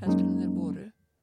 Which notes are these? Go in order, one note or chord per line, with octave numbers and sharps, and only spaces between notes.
F#2 F#3 G#3 A#3 C#4 D#4